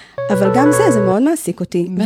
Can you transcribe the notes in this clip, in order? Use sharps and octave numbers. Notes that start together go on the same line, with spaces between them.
B2 C#5
B2 B4
A4
B2 C#5
B4
B2 C#5
B2